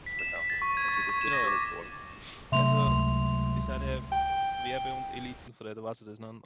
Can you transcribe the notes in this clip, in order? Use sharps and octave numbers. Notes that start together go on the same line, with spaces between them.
B6
E7
B6
A6
C#6
G#6
C#6
C#6
E7
A#6
D6
C3 F#3 A3 E5 C6 F7
C#2
G5